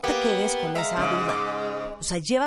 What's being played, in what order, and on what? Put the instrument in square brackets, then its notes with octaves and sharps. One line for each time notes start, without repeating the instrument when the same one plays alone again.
[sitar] A#3 [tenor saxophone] B3 [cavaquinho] G4
[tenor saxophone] G#3 [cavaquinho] E5 F5 A#5
[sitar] G#2 C#3
[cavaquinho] D6